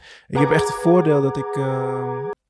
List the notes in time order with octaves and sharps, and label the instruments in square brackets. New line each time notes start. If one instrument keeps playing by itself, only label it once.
[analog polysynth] G#4 B4 F#5 A#5 D6 G#6